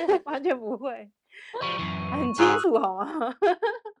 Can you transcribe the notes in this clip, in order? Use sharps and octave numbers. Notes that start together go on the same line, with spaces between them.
F3 G3 C#6
F#2 E3
G#2 C#4 F4 D#6 E6 F#6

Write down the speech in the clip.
完全不会，很清楚好吗？